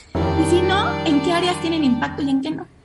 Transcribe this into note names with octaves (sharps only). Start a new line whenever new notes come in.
F2 D#3 G3 C#4 D4 E4 A#4 D5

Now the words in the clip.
Y si no, en qué áreas tienen impacto y en qué no